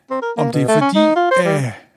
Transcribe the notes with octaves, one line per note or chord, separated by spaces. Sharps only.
C4
A#4
A#3
B2
A3
C#4
D#4
F4
C5
G3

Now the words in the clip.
om det er fordi, at